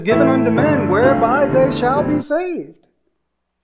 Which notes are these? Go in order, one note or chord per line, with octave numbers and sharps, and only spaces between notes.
A2 E3 A3 E4 E5
G2 D3 A3 D4
C2 C3 F3 A3 D4 F5
E2 D3 A3
A#2 G3 C4